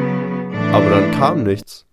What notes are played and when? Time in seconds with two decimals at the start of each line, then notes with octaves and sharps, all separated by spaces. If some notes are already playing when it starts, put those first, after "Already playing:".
Already playing: C#3 F#3 B3
0.52 A2 E3 A3 D4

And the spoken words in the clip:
Aber dann kam nichts.